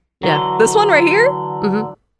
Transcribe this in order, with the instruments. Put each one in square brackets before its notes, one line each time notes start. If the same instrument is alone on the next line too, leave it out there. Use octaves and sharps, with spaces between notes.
[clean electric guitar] D3 E3 F#3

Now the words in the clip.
Yeah. This one right here? hmm